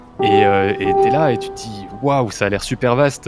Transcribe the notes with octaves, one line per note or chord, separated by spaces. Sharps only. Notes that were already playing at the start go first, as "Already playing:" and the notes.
G4
G4